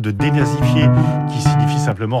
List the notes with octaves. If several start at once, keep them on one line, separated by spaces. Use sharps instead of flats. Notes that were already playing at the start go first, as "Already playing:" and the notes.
D3
D3
B2
B2
D#3
D3
D3